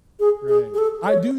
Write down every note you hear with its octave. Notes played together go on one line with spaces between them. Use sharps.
G#4
G#4
G#4
A4
C#5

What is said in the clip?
Right? I do